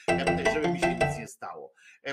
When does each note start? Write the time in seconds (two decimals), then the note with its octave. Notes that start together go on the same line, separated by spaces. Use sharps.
0.08 F2 E5 G5
0.27 F2 E5 G5
0.45 A3 G5 B5
0.64 F3
0.83 F3 E5 G5
1.01 D3 E5 G5